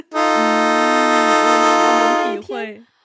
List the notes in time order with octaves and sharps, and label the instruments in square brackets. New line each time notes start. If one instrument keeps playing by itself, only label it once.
[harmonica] D#4 F4 A4